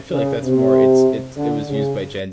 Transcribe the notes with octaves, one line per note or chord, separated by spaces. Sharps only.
C#3
C3
D3
C#3